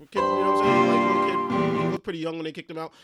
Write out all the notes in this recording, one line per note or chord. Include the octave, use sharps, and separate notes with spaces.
G2 C5 B5 C6
C3 G3 A#3 F4 G4
E2 A#2 G3 G4